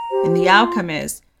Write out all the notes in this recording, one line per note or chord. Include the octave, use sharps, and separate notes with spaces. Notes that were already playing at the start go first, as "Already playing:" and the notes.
Already playing: A#5
G4 C5
F4 C6